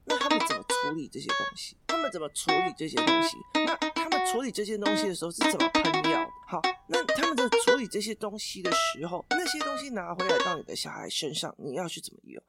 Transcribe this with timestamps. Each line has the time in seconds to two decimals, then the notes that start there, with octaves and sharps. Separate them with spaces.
0.10 B4
0.21 C#5
0.30 D#4
0.40 E4
0.50 D#5
0.70 B4
1.29 C#5
1.89 E5
2.49 F#4
2.97 D#4
3.07 E4
3.55 D#4
3.67 E4
3.82 D#4
3.96 E4
4.12 F#4
4.86 D#4
5.41 E4
5.44 D#4
5.60 E4
5.75 D#4
5.85 E4
5.94 F#4
6.04 E4
6.64 F#4
6.94 B4
7.09 D#5
7.23 C#5
7.38 B4
7.52 A#4
7.67 B4
8.65 D#5
8.72 E5
9.31 F#5
9.46 F#5
9.61 D#5
10.19 C#5
10.29 B4
10.40 C#5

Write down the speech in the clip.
那他们怎么处理这些东西？他们怎么处理这些东西？那他们处理这些东西的时候是怎么喷药的？好。那他们在处理这些东西的时候，那些东西拿回来到你的小孩身上，你要去怎么用？